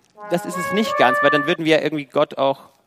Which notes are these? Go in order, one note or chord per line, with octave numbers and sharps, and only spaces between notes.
G#3
C#5
D5